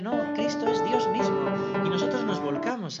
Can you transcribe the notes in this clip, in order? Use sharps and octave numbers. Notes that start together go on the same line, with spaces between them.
D4
D4
A4
A4
G3
G3
G3
D4
D3
E4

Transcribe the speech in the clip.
no, Cristo es Dios mismo y nosotros nos volcamos